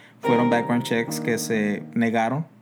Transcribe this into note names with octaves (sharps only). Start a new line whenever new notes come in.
D#3 G3 C4 G4 A#4
D#3 A#3 D4